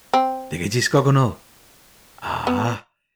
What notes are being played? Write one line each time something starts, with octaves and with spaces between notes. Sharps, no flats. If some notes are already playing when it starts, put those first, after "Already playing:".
C4
B3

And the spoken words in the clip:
দেখেছিস কখনো? আহ,